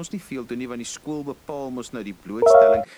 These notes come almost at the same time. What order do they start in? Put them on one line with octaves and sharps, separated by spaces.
A#4 E5 C#5 F5